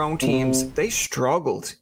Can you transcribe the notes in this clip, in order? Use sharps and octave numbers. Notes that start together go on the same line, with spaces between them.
C3
A#2
C3